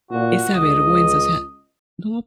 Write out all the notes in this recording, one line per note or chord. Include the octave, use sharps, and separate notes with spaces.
A#2 F#4
C#2 D#5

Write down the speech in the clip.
esa vergüenza, o sea, no,